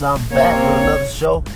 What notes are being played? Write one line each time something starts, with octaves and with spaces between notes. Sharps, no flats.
C3 A#3 C4 C#5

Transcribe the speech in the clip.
I'm back with another show.